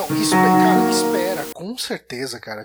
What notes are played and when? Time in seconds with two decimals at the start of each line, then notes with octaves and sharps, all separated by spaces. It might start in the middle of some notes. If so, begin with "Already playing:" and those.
0.10 D#3
0.32 F#3
0.53 D#3
0.75 A#3